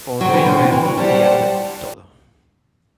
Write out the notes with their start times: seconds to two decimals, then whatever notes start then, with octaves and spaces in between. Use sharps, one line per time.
0.20 F#3 F#4 C5 G5
0.34 E3
0.46 D3
0.59 C3
0.72 E3
0.85 F#3
0.97 G3 G4 C5 F#5 A5